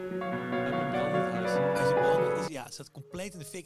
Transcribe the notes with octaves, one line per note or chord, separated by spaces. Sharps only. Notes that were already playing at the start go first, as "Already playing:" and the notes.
Already playing: F#3
F#3
C#5 F5
B2
B2 C#5 F5
F#3 C#5 F5
F#3 D5 F#5
F#3 C#5 F5
F#3
B4 D5
C#3
C#3 B4 D5
F#3 G#4 B4
F#3 A4